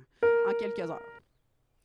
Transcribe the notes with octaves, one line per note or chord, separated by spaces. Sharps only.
A#4